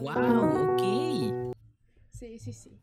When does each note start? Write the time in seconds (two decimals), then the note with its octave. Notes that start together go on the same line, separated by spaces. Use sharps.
0.15 B2 B3
0.28 A#3
0.42 D#4
0.55 F#4
0.68 B2
1.22 B2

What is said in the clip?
¡Wow! Ok. Sí, sí, sí.